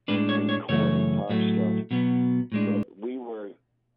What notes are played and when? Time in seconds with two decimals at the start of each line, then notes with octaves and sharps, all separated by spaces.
0.08 A2 G#3 D4 B4
0.29 C#5
0.49 C#5
0.69 F#2 C#3 E3 A3 C#5
1.29 A2 F#3 A3
1.91 B2 F#3 B3
2.52 A2 G#3 D4